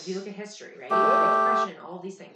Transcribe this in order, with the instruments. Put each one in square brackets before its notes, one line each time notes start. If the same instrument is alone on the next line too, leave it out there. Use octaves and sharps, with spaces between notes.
[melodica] A3 G4